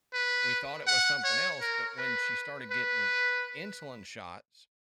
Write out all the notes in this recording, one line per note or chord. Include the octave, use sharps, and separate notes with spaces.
B4
F#5
C#5
A#4
B4
B4